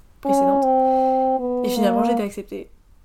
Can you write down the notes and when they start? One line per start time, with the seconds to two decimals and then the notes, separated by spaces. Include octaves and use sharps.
0.25 C#4
0.64 C4
1.39 B3
1.76 A#3